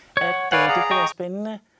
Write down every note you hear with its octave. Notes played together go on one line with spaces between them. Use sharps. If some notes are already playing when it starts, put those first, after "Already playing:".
C#5 F#5
B4 C#5 D5 F5 F#5 G#5
G#4 A#5
D#5 G5 C#6